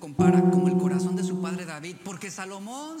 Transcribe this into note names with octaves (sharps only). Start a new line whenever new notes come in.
F3 F#3